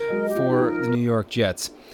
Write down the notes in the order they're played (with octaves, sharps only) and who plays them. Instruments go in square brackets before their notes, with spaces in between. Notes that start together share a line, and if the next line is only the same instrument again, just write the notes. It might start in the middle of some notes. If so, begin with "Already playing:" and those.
Already playing: [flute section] A#4
[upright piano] F#3 G#3 [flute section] D#5
[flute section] G4
[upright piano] F3
[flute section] D#4
[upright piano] F3
[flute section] A#4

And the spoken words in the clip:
for the New York Jets.